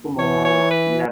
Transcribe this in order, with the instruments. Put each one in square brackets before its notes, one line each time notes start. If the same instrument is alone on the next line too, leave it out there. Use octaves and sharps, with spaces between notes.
[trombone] E3 [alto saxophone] C#5
[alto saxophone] C#5
B4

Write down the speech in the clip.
como la